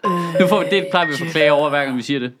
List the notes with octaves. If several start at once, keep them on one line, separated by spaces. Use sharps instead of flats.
C6
C#5
A#6
D5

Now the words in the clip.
Nu får vi, det plejer vi at forklare over, hver gang vi siger det.